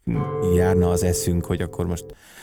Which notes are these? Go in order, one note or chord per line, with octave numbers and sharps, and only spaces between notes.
C2 G#2 D3 B3 C6 D6